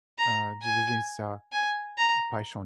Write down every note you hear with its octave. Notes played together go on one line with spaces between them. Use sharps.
A#5
G#5
G#5
A#5